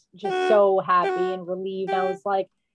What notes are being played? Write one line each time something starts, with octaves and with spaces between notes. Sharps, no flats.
G4
F#4
G4
F#4
G4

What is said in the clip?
just so happy and relieved. I was like,